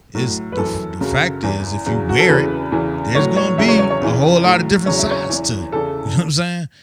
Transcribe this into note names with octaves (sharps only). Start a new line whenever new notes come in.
A2 F#3
B4
F#2 E3 A4
F#2 C#3 F#3
E2 E3
E2 C#3 F#3
F#4
A4
E2 C#3 E3 B4
E2 C#3 E3
A2 F#3 C#5
C#5
E2 C#3 F#3 E5
C#5
C#5
C#5
E2 C#3 E3
A2 F#3
E2 C#3 F#3 C#5
E5
C#5
E2 E3
E2 C#3 E3 A4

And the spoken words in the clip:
It's the the fact is if you wear it, there's gonna be a whole lot of different sides to it. You know what I'm saying?